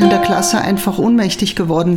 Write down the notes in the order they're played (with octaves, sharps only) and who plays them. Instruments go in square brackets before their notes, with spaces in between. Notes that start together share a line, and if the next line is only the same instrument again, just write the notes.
[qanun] F4 G5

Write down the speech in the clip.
in der Klasse einfach ohnmächtig geworden